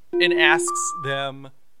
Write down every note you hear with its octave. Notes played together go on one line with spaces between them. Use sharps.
F4
D6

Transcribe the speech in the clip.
and asks them,